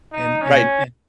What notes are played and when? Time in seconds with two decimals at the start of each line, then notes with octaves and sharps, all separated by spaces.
0.13 D#4
0.42 C#4